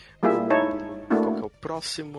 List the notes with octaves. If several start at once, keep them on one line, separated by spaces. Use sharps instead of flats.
G3 A#3 E4 F4 G#4 E5
D#4 E4 C#5 A5
A3 A#3 D4 E4 F#4